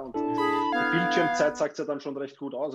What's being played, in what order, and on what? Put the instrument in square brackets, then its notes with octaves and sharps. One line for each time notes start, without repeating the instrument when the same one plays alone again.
[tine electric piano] D4 E4 A4 [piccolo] A5
[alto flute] G#4 [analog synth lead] B5
[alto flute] B3 [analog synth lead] F5 [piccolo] G#6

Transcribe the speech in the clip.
Und, und mhm. die Bildschirmzeit sagt ja dann schon recht gut aus.